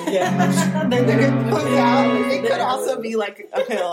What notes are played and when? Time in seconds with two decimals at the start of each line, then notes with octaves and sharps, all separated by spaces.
0.23 C#3 F#3 G3 A3
0.91 C3 A#3 C#4
1.60 C3 B3 G#4 C#5